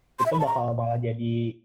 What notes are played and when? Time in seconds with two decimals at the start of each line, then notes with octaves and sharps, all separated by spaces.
0.19 C6
0.26 E5
0.33 B5
0.40 A5
0.46 A#5